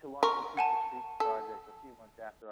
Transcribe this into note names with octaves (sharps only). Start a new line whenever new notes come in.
A#4 C6 C#6
F#5 G#5 A5
A4 G#5